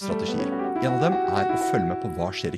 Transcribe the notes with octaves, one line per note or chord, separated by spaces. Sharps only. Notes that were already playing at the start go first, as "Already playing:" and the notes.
Already playing: G3
A3
B3
C#4
F#4
G4
F#4
E4
F#4
G4
F#4
G4
F#4
E4
F#4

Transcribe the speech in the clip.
strategier. En av dem er å følge med på hva skjer